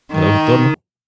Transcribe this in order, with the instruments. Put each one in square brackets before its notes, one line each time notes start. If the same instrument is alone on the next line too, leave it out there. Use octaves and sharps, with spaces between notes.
[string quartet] D#3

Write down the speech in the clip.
Cadê o retorno?